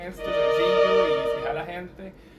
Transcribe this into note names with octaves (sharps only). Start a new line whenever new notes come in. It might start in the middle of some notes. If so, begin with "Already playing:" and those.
A#4 D5 D#5